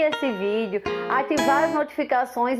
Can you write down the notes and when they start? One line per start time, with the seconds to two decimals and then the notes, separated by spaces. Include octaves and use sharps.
0.13 A#4
0.86 F3 A#3 F4 G#4
1.38 C#2 E4 G#5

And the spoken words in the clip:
esse vídeo, ativar as notificações